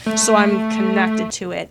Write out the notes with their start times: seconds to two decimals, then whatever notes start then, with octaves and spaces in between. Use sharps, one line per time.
0.06 A3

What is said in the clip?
So I'm connected to it.